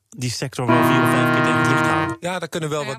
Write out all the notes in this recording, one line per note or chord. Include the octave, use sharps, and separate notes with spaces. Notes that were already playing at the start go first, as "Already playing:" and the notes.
B2 D#3 E4 F4 A#4 D#5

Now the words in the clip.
die sector wel vier of vijf keer tegen het licht gehouden? Ja, daar kunnen wel Nou ja.